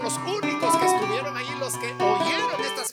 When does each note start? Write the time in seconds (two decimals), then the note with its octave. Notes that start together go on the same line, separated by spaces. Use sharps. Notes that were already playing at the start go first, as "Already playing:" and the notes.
Already playing: C3 D4
0.16 E3
0.42 G3 D4
0.62 E4
0.68 G3
0.73 E4
0.82 F#4
0.95 B2
1.02 G4
1.21 B2
1.48 B2
1.73 B2
2.00 G3 F#4
2.20 E4
2.25 G3
2.39 B4
2.53 G3
2.59 A4